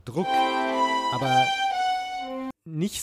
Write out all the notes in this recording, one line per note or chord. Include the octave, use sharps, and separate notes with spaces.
A3 C4 E4 G4 G5
B5
G5
F#5
C4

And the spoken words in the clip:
Druck, aber nicht